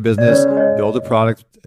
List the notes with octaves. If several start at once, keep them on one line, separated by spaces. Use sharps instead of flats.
D5
C#3 B4 C#5
G#3
C#5 D#5